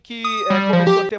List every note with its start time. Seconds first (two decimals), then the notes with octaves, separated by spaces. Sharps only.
0.24 D#6
0.50 G3
0.73 F3
0.87 G4